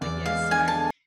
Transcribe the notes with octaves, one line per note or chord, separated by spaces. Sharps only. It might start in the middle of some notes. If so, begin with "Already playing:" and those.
E2 D5
G#3 F5
D4 G#5
A5
D3